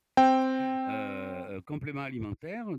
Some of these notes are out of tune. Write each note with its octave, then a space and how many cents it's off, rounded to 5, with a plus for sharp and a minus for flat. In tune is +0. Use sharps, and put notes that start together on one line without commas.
C4 +0 G5 +0